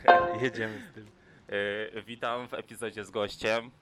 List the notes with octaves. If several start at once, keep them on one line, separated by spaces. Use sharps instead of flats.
F4 C5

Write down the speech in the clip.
Jedziemy z tym. Yy, witam w epizodzie z gościem.